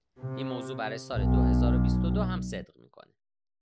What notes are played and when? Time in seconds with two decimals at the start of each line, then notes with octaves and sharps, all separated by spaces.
0.18 C3
1.14 B1